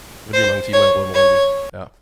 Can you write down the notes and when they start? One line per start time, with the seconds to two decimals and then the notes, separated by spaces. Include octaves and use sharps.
0.33 C5
0.73 C#5
1.14 C#5